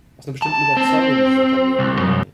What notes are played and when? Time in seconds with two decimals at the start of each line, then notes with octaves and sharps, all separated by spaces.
0.42 A5
0.77 C4
1.79 C2
1.99 F#2